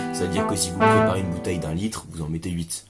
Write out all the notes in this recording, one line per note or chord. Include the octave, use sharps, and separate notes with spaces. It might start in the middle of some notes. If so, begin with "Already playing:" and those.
Already playing: E3 B3 G4
A3
A2 G3 A3 B3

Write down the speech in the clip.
Ça veut dire que si vous préparez une bouteille d'un litre, vous en mettez 8.